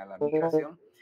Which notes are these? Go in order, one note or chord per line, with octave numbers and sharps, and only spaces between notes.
D3
D#3
E3
D#3